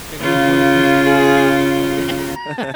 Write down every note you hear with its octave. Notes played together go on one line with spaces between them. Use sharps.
C#3 F4